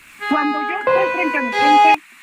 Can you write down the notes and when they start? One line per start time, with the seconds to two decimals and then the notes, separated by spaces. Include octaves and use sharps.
0.21 G#4
0.87 B4 C5
1.53 G#4